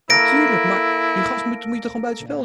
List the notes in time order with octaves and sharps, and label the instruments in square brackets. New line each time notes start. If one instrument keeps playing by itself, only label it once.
[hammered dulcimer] A#3 A4 [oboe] E4 [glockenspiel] A#6 D7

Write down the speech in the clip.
Ja, tuurlijk, maar die gast moet, moet je toch gewoon buiten spel Ja.